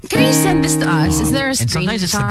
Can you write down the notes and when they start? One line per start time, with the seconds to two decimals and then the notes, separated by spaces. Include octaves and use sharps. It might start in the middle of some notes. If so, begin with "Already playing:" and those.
0.15 D#3 C#4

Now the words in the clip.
Can you send this to us? Is there a And sometimes it's a screenshot?